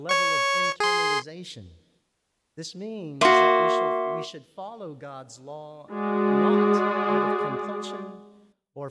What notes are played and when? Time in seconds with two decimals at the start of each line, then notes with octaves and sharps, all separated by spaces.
0.09 C#5 C#6
0.80 G#4 C6
3.21 A#3 F#4 E5 C6
5.91 G#3 F#4 G#4 D5